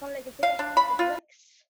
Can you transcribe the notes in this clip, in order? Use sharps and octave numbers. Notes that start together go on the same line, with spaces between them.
F5
D4
B5
F4